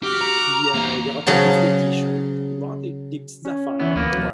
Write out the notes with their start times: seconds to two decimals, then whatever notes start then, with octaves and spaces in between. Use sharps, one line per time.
0.03 F#4 G4 D6 F6
0.21 A#5
0.74 E2 A#3
1.27 C#3 F#3 G#4 A5
3.45 C#4
3.80 E2 E3 B3
3.96 D2 A#3 B3
4.12 F#3